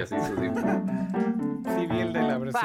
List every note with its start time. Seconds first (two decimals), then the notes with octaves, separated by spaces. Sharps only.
0.12 A3 D4 F#4
0.37 A2 C4
0.50 A#3
0.63 F#3 G3 A3 D4
0.75 F#3
0.88 C3 G3
1.00 F#3
1.14 G3 A3 A#3
1.26 A#3
1.39 D3 C4
1.65 F#3 A3 C4
1.90 A2 A#3
2.15 A3 A#3 D#4 F#4